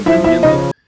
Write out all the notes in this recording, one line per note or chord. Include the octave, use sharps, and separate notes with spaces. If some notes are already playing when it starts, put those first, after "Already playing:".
F3 E4 E5
E4 E5
C#3 D#4 D#5